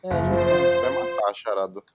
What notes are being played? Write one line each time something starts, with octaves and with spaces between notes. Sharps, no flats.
F#1
F3 C5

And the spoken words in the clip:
É, então. E que vai matar a charada.